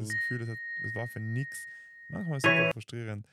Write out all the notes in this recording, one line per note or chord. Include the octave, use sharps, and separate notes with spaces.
A#6
E3 C#5 B6 D#7 F7